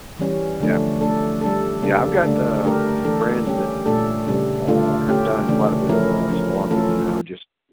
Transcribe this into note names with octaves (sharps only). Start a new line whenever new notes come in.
E3 G3 C#4
D3 F3 A3 D4
A3 D4 A4
G3 D4 A4
C#3 G3 A#3 D4 A4
D3 A3 D4
A3 D4 G4 A#4
E3 A3 D4 A4
G3 C#4 G4
A#2 A3 D4 A4
C#3 G3 D4
D3 A3 D4 F4 A4
A3 C#4 G4
C#3 E3 A3 D4
F3 A3 C#4 E4 A#4
F3 C#4 E4 A#4
E3 A3 C#4 F4 A4